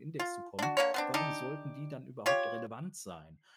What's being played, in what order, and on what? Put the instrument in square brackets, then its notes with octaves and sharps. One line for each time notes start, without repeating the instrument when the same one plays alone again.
[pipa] F4
D4 F#4
D3 A#3 C#5
B3 C4 D4
D4 D#4 G4
F4 G4 C#5